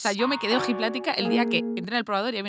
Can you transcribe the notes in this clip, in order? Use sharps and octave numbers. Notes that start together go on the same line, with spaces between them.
A#5 C6 C#6 D#6 F#6
F#4 D5 G#5 C#6
A#3 G#4